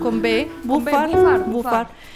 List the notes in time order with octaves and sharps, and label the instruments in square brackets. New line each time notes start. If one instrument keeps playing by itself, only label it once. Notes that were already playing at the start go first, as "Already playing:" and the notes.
Already playing: [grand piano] E4
F#4